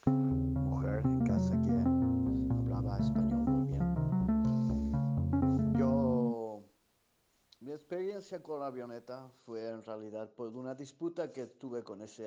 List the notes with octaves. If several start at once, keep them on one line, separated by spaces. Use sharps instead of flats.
C#3 C4
D#2
C#3
D#2
C3 C4
A#3
F2 A3
F#3
C3 A3
A#3
F2
C4
A#2
C2
A#2
C2
C#3 A3
A3
C#2
A#3
C#3 C4
C#2
F3
C3 D#3
F#3
C#2
A3
C3
C#2
C#3
F2
C#4
C#3 C4
A3
F2
A#3
C#3